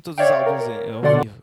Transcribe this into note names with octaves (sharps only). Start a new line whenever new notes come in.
C#5 D5 E5 F5 G5
A#4
B2 D3 D5 F#5 C6